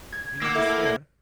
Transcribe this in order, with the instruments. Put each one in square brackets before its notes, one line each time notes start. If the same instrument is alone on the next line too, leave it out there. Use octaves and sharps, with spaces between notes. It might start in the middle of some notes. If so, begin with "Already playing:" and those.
[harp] G#6
[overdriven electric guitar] A#3 [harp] F#5 D6 E6
[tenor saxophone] E4 [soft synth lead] A4